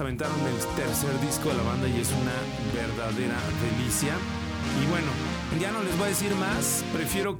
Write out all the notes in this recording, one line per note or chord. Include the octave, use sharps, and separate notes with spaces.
F3 C4 D#4 A#4
D#3 A#3 C#4
F2 C3 G3
C#3 G#3 C4
A#2 G#3 C#4
G2 D#3 G#3 D#4
G2 D#3 A#3
C#3 G3 A#3 D#4
A#2 F3 C4
C3 F3 A#3 D#4 G#4
C#3 F3 A#3 F4